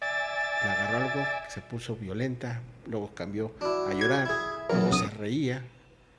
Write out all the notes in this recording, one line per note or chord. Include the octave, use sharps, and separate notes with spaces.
D5 E5 G#5 A6
D4 E4 F#4
G#6
E4 G#4 E5
C#3 E3 F#3 A#4
C2 D4 D#6